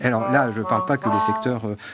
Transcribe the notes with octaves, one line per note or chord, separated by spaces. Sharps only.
G3
F#3
G3
A3